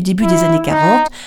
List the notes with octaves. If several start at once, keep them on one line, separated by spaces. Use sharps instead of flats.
E4
D#4